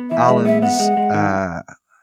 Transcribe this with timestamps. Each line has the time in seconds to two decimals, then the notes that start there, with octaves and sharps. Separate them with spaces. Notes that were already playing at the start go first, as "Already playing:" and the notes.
Already playing: B3
0.11 E3 E5
0.29 G#3
0.45 B3 E5
0.62 B3 F#5
0.80 G#3
0.97 G#3
1.14 D#3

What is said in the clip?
Alan's uh